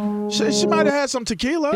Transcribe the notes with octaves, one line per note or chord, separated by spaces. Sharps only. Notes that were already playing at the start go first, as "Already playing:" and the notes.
Already playing: G#3
C#3 F#3 G#3